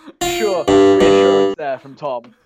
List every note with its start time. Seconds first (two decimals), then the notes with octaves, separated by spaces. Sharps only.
0.21 F4
0.68 G2
1.01 G2